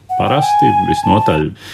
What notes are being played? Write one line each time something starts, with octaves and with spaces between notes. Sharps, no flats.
F#5
G5
G#5
A5
A5